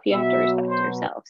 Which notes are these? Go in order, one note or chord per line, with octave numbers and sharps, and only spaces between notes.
B2 F#3 E5
C5